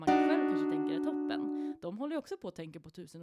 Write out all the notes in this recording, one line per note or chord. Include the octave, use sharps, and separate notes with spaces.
D4 D#4 F#4